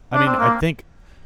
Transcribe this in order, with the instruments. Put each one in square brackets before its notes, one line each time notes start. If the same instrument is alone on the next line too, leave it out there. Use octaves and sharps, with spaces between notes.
[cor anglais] D4
C4
A#3